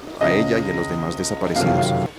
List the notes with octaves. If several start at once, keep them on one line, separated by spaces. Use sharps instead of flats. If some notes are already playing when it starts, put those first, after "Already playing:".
C#2 C#3 F3 D#5
F#1 F2 C3 D#3 F#3 F5
F5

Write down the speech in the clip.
a ella y a los demás desaparecidos.